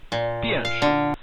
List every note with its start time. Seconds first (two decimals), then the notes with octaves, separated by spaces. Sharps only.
0.12 A#2
0.65 F5
0.82 D3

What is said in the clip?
变数，